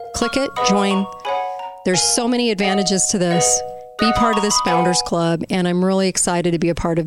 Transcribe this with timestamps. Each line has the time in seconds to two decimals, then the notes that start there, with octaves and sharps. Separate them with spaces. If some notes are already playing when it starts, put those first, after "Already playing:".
Already playing: A#4 F5
0.22 C#6 F6
0.56 G#4 B4 D#5 F#5 B5 D#6
0.91 A#5 C#6
1.25 G#4 C#5 F#5 G#5 B5
1.59 A#5
1.94 A#4 F5 G#5
2.62 G#4 D#5 F#5
3.31 G#4 B4 D#5 F#5
3.99 G#4 D#5 F#5 D#6 F#6
4.16 B5 D#6
4.33 A#5 C#6
4.51 B5 D#6
4.68 B4 F#5 G#5 B5
4.85 G#5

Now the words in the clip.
Click it, join. There's so many advantages to this be part of this founders club and i'm really excited to be a part of